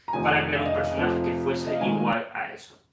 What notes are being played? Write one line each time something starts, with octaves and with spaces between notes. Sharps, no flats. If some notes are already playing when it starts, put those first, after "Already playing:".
A#5
F1 F2 D#3 G#5
F5
D#5
F5
F1 F2 F3
D#5
F5
G#1 G#2 D#3 G#5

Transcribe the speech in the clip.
para crear un personaje que fuese igual a eso.